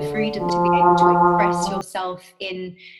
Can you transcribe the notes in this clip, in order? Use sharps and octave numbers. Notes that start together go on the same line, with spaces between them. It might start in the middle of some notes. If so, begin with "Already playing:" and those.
Already playing: D3
F3
G3